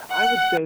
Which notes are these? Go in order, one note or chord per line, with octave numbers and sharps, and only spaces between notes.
F#5